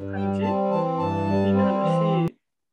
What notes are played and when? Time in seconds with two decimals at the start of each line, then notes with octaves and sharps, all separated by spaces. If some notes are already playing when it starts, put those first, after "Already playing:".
Already playing: G2
0.15 G3 G5
0.43 C4 A5
0.71 E3 A5
0.98 G2 A5
1.27 G3
1.55 C4
1.83 E3